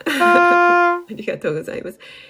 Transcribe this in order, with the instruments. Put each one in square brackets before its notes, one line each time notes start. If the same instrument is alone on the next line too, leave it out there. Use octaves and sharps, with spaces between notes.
[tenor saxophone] F4